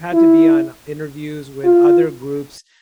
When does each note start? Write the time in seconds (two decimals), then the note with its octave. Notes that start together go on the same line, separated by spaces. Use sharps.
0.13 E4
1.65 F4